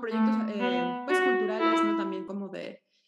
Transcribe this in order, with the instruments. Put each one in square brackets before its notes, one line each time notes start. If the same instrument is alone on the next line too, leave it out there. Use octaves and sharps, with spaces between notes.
[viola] A3
B3
F#4
E4